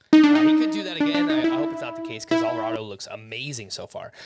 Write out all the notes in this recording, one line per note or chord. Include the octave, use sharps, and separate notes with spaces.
D#4
D4
D#4
D4
D4
D#4
E4
E4